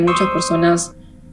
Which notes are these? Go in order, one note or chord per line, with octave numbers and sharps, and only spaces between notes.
C5 C6 C#6 D#6 E6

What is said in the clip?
muchas personas